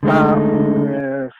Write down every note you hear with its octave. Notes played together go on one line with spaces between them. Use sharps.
D3 G#3 A3 D#4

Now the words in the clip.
ta, mm,